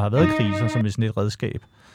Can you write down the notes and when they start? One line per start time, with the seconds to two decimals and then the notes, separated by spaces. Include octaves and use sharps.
0.16 D#4
0.46 D#4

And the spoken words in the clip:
har været mm. kriser, som sådan et redskab.